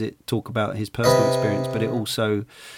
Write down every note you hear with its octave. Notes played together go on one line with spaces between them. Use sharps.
C3 B4 D#5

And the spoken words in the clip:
it talk about his personal experience, but it also